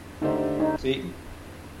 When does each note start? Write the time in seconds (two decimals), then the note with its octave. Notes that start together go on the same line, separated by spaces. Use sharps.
0.22 D3 A3 D4 D#4 G4 C5
0.60 D#4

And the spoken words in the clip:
Sì.